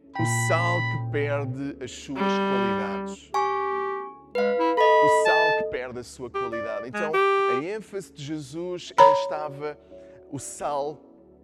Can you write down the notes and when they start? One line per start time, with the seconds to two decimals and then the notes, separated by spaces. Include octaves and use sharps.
0.15 A#2 G5 B5
2.17 G3
3.34 G4 G#5 C#6
4.35 G#3 B4 F5
4.59 E4
4.77 A4 D#5 B5
5.25 A5
6.34 G4
6.53 D5
6.94 G#3
7.14 G4
8.98 C#5 A#5 B5